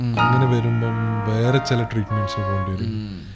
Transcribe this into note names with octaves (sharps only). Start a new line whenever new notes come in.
A#1 G#5 A#5 D#6 F6
A#3
A3 D#4 F5
C#4 F4 C#5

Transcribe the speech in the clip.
അങ്ങനെ വരുമ്പം വേറെ ചില ട്രീറ്റ്മെന്റ്സിന് പോകേണ്ടി വരും.